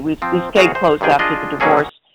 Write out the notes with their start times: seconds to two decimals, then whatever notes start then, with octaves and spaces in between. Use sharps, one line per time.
0.22 F3 C4
0.56 E2 F#4 G#4 C#5 F5
0.75 C5
1.01 G2 C3 D#3 G#4 G5
1.19 D4 F4 G#4 D#5
1.60 B2 F#3 A#3 C#4 G#4 A4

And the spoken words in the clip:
We we stayed close after the divorce.